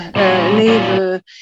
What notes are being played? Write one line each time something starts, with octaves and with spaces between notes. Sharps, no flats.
A#2 G3 C#4 F4
A#2 G3 C#4 F4